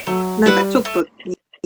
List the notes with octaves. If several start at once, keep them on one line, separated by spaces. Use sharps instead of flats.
F#3 A3
G3 E4 B4 F#5
A3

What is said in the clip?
なんかちょっと似